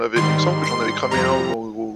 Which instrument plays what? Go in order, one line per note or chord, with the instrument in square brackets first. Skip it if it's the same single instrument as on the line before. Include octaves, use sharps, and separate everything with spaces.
[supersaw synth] G#2 D#3 G3 C6
C6
F2 C3 G3 A#5